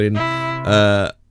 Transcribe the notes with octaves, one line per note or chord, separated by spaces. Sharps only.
C3 E4